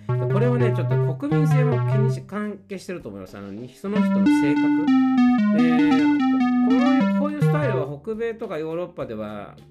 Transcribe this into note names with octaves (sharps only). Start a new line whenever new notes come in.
B2
C3
B2
C3
D#3
D3
B2
C3
G3
D4
D4
C4
B3
G#3
B3
D4
C4
D4
C4
B3
C4
B3
C4
G3
D#3
C3